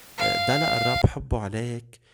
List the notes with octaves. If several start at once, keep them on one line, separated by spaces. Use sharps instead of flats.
F5